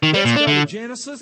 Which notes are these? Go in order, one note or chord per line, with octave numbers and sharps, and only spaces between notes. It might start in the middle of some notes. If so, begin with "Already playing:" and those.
D#3
G3
A#2
D4
D3